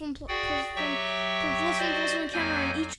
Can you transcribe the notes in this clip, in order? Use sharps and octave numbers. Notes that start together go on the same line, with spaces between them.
F#4 G#4 D5 F#5 G5
F#3 G4 E5 G5 C#6
F#4 C5 D5 D#5
F2 F#3 A#3 G#5 G6